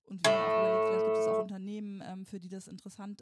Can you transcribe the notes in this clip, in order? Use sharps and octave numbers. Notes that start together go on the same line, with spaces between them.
A2 A3